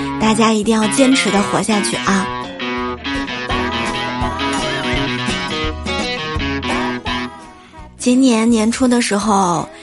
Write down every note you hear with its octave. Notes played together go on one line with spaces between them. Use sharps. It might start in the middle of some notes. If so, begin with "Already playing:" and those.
Already playing: C#3
C#3
D#3
F3
B2
A#2
B2
B2
C#3
B2
B2
A#2
B2
C#3
C#3
B2
C#3
B2
B2
C#3
D#3
C#4
B3
D#3
C#3
B2
B2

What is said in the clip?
大家一定要坚持的活下去啊！今年年初的时候，